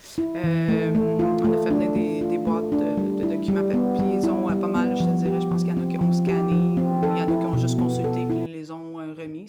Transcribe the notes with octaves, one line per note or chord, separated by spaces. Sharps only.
E4
E3
A3
A3
F4
A3
D4
A3
F4
A3
D4
G3
E4
G3
B3
G3
E4
G3
B3
F3
G4
F3
C4
F3
G4
F3
C4
A4
E4
B2
B3
A4
E4